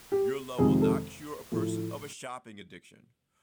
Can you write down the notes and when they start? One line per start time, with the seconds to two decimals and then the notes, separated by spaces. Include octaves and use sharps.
0.12 G4
0.58 F2 C3 D#3 G#3 G#4
0.82 A4
1.52 A2 F3 A3